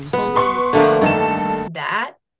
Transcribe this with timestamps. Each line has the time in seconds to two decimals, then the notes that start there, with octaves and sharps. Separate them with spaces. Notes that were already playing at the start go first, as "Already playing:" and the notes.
0.13 B3
0.36 B4 C6 C#6
0.73 D3 A3 A#3
1.01 G2 D#3 A4 E7